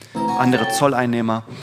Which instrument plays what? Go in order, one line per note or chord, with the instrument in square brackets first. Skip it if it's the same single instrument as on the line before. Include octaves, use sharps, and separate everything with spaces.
[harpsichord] A1 C5 [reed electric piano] C4 E4 [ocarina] A#5
[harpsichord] F#4 G#5
[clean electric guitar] A4 G5 [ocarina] C#5